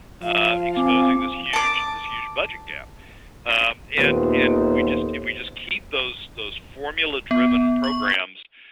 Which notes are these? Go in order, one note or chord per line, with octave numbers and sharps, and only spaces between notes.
F3 F5
C4 C5 G#5 D6
A5 D6
D#2 A#2 D#3 A3 B3 C5
B3
C#6